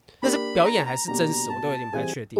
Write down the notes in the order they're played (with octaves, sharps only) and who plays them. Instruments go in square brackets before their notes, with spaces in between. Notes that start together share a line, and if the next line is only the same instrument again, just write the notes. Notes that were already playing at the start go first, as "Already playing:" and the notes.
[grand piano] A#3 D4 G4 A#4 [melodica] B5
[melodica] A#5
A#5
[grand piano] B2 F#3 A#3 D4 G4 [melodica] A#5
[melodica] A5
[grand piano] E3 G3 C4 E4 G#4 [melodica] G#5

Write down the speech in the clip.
那是表演还是真实？我都有点不太确定。